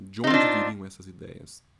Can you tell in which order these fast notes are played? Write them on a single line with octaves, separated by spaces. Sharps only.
D#4 C4 F4 D4